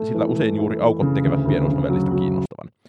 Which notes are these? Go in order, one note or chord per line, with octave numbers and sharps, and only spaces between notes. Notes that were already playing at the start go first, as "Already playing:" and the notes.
Already playing: A3
E3
A3
E4
E3
C#3
D2
D2
C#3
F#3
F#3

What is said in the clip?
sillä usein juuri aukot tekevät pienuusnovellista kiinnostavan.